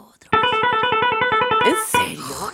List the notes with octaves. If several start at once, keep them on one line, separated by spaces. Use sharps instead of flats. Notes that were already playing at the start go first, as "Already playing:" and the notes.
A4
B4
A4
B4
A4
B4
A4
B4
A4
B4
A4
B4
A4
B4
A4
B4